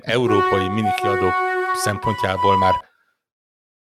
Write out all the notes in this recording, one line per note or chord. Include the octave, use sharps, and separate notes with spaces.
F#4
F#5
F#4
B5
B5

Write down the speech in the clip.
európai minikiadók szempontjából már